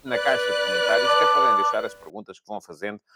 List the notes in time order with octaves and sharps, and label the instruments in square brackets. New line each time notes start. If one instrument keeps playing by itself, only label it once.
[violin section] B4 D5 F#6
[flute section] A5 D6